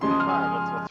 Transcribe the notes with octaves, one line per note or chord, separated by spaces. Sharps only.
C#3 F3 G#3 C6
D#6
F6
G#5